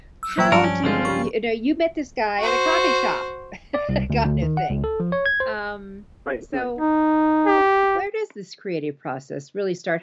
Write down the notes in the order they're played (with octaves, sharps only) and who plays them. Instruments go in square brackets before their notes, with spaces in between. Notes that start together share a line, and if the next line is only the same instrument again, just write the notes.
[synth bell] E6
[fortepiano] A#2 E3 [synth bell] F#3 G5 [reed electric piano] C5 A#5
[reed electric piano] G2 F3 [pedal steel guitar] F#4 A#4 [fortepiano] D5 [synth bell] A5 D7
[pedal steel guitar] C#4
[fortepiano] D3 G#3 [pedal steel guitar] C4 C#4 F4
[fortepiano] C#3 G3 [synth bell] C#6
[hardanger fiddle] F#4 C5
[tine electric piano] D5
C2
D2
D2
D#3
F#5
C#2
A4
F3
C#5
G#6
C5
[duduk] D#4
[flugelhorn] G4